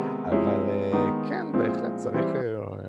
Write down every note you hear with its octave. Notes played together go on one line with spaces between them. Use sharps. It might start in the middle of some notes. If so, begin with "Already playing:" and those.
Already playing: C3 D#3 G#3 B3
C3 F3 G#3 C#4 E4
D#3 G#3 B3 D#4
A#2 F3 G#3 C4 E4
E3 G3 C4 E4 G4